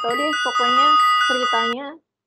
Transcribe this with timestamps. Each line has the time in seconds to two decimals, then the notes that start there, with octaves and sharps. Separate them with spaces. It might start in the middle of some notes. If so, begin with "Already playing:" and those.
Already playing: D#6
0.11 B6
0.33 F#6
0.55 D#6
0.77 D#6
1.00 B6
1.21 F#6
1.43 D#6